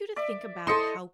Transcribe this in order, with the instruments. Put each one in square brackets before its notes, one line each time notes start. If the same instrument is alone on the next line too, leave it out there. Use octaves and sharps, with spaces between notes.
[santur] D5 E5
[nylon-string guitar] E4 A4 [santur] C5 D#5 [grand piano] C6 D#6 C#7